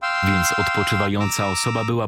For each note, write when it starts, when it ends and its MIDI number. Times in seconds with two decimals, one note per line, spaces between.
0.02 1.06 77
0.02 1.06 79
0.02 1.06 84
0.02 1.06 88
1.20 1.88 82
1.20 1.88 86
1.20 1.88 88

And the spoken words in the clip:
więc odpoczywająca osoba była